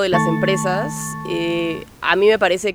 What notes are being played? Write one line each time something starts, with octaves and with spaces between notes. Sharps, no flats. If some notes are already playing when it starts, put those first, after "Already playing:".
D#3 A3 A5 C#6 A6